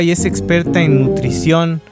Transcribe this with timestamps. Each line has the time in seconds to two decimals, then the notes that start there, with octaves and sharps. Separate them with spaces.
0.17 F2 G#2 A#3
0.31 F#1 G2
0.65 A#2 C#3 A#3
0.86 C3 G3
1.03 C#2 D#3 G3
1.20 G1 F2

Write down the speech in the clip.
y es experta en nutrición.